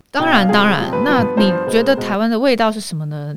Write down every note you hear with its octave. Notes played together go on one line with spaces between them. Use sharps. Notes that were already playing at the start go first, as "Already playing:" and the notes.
B2 B3 D4 G5
F5
C3 F3 C4 G#4
G#4
C3 F3 C4
B4
G2 F3 B3 B4
G2 F3 B3 C5
B2 G#3 B3
B2 G#3 B3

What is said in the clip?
当然，当然。那你觉得台湾的味道是什么呢？